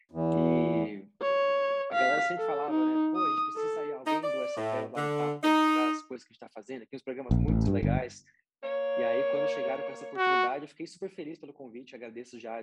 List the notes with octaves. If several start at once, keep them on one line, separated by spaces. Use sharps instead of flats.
E2
C#5
F5 B6
A4
D#4
D#6
A4
D#4
D5
A2
D3
D#4
A#1
A1
G2
G1
A#3 C#5
F#4